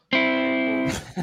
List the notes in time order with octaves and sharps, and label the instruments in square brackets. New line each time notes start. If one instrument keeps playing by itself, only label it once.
[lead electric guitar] C4 E4